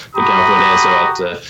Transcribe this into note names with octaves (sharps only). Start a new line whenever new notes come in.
F#4 G4 A#5 B5 D#6